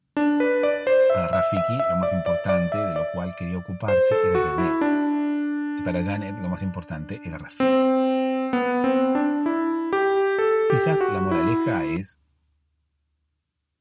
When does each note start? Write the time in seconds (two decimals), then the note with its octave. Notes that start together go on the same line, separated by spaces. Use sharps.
0.17 D4
0.40 B4
0.63 D5
0.87 C5
1.10 E5
1.33 E5
1.57 E5
1.79 E5
2.03 D5
2.26 D5
2.49 D5
2.72 E5
2.96 D5
3.88 C5
4.12 A4
4.35 F#4
4.58 E4
4.81 D4
7.60 C4
8.53 B3
8.84 C4
9.15 D4
9.46 E4
9.93 G4
10.39 A4
10.70 G4
11.01 F#4
11.31 E4